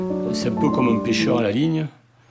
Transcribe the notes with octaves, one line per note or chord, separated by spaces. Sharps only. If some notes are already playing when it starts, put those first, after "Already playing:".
Already playing: F#3
D4
A3
F#3
A2 A5
C6
D4
C6
G3
A2
E3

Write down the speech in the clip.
C'est un peu comme un pêcheur à la ligne.